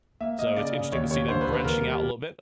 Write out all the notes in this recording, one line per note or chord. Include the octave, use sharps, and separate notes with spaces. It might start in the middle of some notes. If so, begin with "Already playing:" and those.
A#3 E5
A#3 D#5
C#3 D5
C#3
D#2 C#5
D#2 C#5
D3 C5
B4
D#2
B4
D#2 A#4
G3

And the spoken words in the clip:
So it's interesting to see them branching out a little bit.